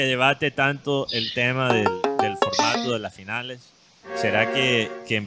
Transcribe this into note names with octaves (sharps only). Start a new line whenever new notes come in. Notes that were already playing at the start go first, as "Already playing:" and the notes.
F#3
A#4
C#3
G4
C#5
D4
A#3
A#3 F#4 G4 C#5 F5